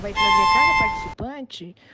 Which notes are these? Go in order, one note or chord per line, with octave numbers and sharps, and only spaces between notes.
A5 C6